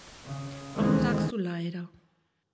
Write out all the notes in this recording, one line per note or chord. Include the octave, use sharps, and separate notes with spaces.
C#3
D2 B2 D#3 E3 G#3 C4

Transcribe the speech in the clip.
Warum sagst du leider?